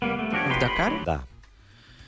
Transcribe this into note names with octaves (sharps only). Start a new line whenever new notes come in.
G3 A#3 B3
A3
F3 D4 F#4 G4 C#5
D#4 G4 B4 C6
B5
D3 F#3 A3 G4 C#5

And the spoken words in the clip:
В Дакаре? Да.